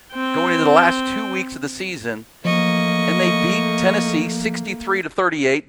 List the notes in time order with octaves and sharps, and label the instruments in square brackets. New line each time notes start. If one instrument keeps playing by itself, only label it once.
[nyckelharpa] C4 G5
[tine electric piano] F3 [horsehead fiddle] A3 A#3 [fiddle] D#5 C#6